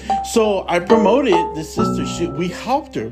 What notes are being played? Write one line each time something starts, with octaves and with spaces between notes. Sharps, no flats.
G5
F#5
D#4 A4 A#4
G#4 A5
B1 E6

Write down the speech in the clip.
so I promoted the sister. She, we helped her.